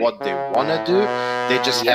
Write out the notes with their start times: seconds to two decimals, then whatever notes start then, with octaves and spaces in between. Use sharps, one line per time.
0.21 C#3
0.56 A2
0.91 B2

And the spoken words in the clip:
what they want to do. They just yep.